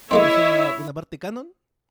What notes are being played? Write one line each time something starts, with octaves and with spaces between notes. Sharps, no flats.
G#3 A#3 C4 E4 C#5 D#5 E5